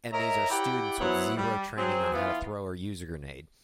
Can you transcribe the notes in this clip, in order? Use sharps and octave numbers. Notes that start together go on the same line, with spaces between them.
A#4 C#5 D#5 E5 A#5
E4 G4 D5 F#5 G5
F#3 B3 E4 C5 C#5 F#5
G3
F#3 C4 G#4
E3 B3 F4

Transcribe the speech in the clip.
and these are students with zero training on how to throw or use a grenade.